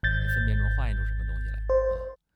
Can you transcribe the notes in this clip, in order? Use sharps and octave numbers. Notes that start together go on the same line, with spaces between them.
G#1 G6 A6
C5